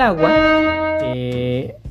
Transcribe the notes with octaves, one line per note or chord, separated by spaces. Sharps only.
D#4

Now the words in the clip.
agua, eh,